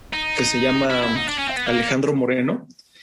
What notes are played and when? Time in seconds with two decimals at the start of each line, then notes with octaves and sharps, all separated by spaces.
0.14 D#4
0.90 E4
1.03 E4
1.16 D#4
1.29 D4
1.39 C#4
1.47 C4
1.57 B3
1.67 A#3